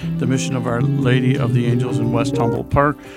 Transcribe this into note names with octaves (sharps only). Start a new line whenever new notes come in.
E3
C4
C#3
C3
B2
G4
D4
C#4
A#4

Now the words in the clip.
the mission of Our Lady of the Angels in West Humboldt Park.